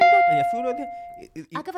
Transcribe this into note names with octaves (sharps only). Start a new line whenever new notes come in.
F5